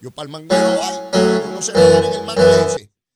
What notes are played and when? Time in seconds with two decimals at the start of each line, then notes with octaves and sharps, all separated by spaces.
0.50 A2 F#3 C#4
1.13 A2 F#3 C#4
1.75 F#2 E3 B3
2.37 F#2 E3 B3